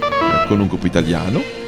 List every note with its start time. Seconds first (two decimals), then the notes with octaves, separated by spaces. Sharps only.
0.02 D5
0.12 C#5
0.21 E4
0.31 E5